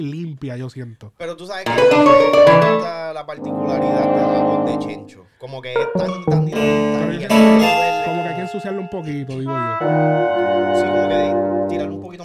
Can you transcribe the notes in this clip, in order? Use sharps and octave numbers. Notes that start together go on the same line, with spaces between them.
A#2
B4
D4
C#5
A#4
D5
E3
A3
G#2 D#3 A#3 C4 D4
A#4
F#3
C#6
D#3
D2 D3
A3 C#4 D#4 E4 A4 D5
G#4 F5 A5
E4
A#2 D#3 F4 F#5
G2